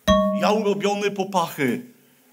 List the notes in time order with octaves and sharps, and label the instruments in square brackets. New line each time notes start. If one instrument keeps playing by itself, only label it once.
[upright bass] G3 G#3 [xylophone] D#5 C#6